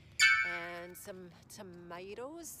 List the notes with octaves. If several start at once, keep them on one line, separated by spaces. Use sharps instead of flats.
E6 F#6 G6 A6 C#7 D7